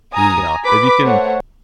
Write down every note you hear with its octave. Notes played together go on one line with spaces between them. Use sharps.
G#5 A#5 D#6
B4 B5 D6 B6
A3 C5 C#5 F#5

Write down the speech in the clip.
Mm. you know, if you can